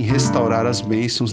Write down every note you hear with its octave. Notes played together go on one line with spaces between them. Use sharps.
C3
D3
G2